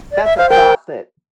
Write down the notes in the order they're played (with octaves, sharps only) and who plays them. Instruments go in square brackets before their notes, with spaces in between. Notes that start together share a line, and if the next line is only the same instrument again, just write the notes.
[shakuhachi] D5
E5
[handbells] C5 [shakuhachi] F5
[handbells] A#4 [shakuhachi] G5